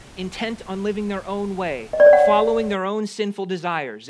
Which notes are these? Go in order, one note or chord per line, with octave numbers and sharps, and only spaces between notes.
D#5
D5
C#5
F#5